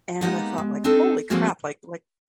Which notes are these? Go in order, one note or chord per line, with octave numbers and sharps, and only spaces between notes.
G#3 A#3 B3 D#4 G4 F#5
G#3
C4 D4 D#4 A4
F3 F#3 G#3 A#3 C4 F#4